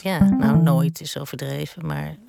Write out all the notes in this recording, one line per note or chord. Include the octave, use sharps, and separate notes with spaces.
G3
C4
A3
E3